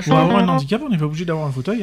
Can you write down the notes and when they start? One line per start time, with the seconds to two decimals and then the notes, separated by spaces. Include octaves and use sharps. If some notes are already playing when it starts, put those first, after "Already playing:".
0.11 C4
0.30 A#3
0.48 C4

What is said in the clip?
Pour avoir un handicap, on n'est pas obligé d'avoir un fauteuil.